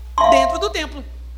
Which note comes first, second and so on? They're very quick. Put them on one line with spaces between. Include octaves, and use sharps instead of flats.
C6 E5 F5